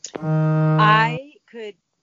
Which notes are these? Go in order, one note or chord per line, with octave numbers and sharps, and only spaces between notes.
D#3